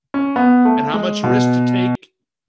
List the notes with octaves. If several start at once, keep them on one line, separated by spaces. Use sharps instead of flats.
C#4
B3
A3
G#3
B2